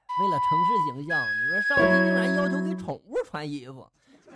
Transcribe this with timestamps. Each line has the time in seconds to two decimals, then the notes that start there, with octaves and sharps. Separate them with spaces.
0.09 B5
1.10 G#6
1.77 F#3 E4 C#5